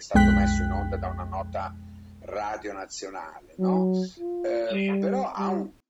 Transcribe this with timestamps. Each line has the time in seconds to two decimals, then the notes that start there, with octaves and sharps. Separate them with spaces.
0.14 B1 F2 G#3 G5 F#6 B6
3.60 F#3
4.19 F4
4.71 G3
5.38 G3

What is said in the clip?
stato messo in onda da una nota radio nazionale, no? Eh, però ha un,